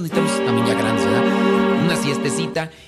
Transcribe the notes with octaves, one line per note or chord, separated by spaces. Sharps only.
G3 A#3 C#4 C#5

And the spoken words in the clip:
necesitamos también ya grandes, ¿verdad? Una siestecita.